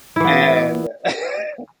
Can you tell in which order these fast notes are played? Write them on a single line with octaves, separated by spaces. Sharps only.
E4 E3 B3